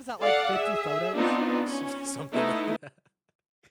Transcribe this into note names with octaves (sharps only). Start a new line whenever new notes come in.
A4 D5 F5 F#5
G#4 E5
B3 C4 D4 D#4 F4
C#4
A3 B3 D#4 E4